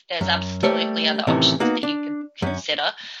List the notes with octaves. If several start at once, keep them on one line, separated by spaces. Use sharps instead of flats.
F#2
G3 A3 A#3 G4 C5 C#5
A2 C3 D#3 E3 A3 C#4
A#3 B3 D#4 F#4
D4
F#2 C#4